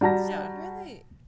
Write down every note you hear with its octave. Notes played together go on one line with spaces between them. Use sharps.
G3 F#4 A5 A#5 A#6